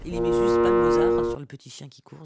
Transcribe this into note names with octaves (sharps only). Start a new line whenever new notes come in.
A#2